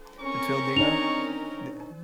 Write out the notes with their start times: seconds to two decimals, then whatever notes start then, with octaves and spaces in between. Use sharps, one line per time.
0.21 C4 C#4 A#4 C#6
0.76 D4 D#4 C#5 F7